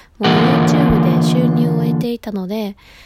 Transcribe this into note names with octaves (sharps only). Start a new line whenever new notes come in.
D3 E3 A#3 F4 A#4 F#5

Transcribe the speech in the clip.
もう YouTube で収入を得ていたので、